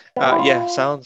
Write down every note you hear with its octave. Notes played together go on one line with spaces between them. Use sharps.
B3
G4
E4
F4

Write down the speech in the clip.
Uh, yeah, sound.